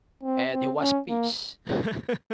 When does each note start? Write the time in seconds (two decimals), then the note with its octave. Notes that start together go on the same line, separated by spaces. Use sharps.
0.23 C4
0.52 C4
0.80 C#4
1.08 A#3